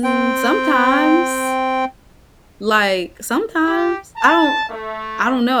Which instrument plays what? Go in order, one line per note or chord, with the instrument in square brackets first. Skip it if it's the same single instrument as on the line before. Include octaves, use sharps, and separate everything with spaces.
[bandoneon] C4 G5
[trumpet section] G4
A5
A3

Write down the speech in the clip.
Mm, sometimes, like sometimes, I don't. I don't know.